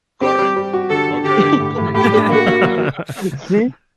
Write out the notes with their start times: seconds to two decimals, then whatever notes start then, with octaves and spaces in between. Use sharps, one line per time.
0.21 C4 G4
0.38 G3
0.56 G3
0.73 F#4
0.90 D3 A4
1.08 D3
1.25 D3 G4
1.43 D3
1.60 A2
1.78 A2
1.95 A2 G4
2.12 D4
2.29 A#3 F#4
2.47 A#3
2.64 F#3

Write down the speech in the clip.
corre. Ok. sí.